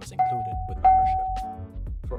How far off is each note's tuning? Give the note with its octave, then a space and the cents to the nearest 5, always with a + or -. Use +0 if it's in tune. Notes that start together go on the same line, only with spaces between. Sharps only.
F#5 +15
F#5 +35